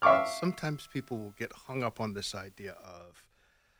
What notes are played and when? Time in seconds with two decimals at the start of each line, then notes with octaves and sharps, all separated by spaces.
0.02 E5 F5 C#6 D6 F6